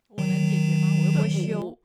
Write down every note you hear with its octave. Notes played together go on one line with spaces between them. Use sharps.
D#3 F#3